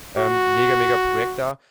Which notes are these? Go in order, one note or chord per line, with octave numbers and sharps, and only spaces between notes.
F#4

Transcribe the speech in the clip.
Ähm, mega, mega Projekt da.